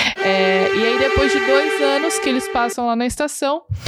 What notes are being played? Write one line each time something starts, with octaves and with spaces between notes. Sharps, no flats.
G4 A4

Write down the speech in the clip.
É, e aí, depois de dois anos que eles passam lá na estação,